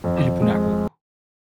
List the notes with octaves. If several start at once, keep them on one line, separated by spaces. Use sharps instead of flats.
F2
G#3